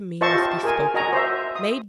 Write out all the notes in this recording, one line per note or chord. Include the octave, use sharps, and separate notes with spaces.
F4 C5 D#5 E5 A5 C#6
G4
G#4 A#4 G#5
F#4 D#5 G#5 A#5
C5 E5
D#6